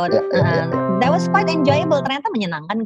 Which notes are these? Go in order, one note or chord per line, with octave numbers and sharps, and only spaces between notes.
G4
C3
C4
F3
G4
C3